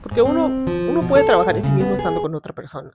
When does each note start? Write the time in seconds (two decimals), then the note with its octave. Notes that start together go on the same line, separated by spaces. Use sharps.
0.11 G#2
0.26 C4
0.67 F3
1.02 B2
1.15 A4
1.50 A2
1.64 C#3
1.81 B3
1.99 G#4